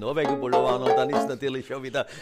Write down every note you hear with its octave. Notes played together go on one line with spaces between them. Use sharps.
C#4 G#4
G3 F4 A4
G3
A4 C#5 G5
A3 C#4 F4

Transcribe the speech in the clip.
Norweger Pullover an und dann ist natürlich schon wieder